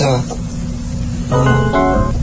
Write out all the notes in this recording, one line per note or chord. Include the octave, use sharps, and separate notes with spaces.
A4 B4 D#5
A3 G#4 C6 F#6
C#4 F#4 E5 F#5 C6
G#2 C5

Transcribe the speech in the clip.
Uh, uh,